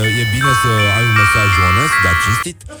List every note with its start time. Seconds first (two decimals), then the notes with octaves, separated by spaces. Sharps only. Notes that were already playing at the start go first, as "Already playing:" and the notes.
0.02 A6 C#7 F#7
0.41 C#6 E6 G6
0.78 A6 D7 F#7
1.16 D6 F6 A#6 D7
1.53 E6 A6 C7
1.91 C#6 F6 G#6 B6